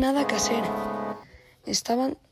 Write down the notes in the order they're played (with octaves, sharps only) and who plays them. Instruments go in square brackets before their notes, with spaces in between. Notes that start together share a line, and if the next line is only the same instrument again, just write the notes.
[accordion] G#2 C#3 G#3 A3 B3